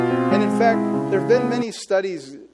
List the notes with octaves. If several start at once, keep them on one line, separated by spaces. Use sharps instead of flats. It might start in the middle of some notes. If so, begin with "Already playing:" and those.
Already playing: B2 F4
C4
G#3
G#3
E4
C#3
C#3
B3